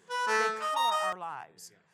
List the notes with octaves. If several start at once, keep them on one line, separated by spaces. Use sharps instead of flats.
B4
A3
D#5
A#5
D#5